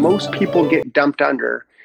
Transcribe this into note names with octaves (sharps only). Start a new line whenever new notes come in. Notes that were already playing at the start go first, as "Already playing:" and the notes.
Already playing: C#3 G3 D4
D5
F#5
E5
D5
C#5
A4
B4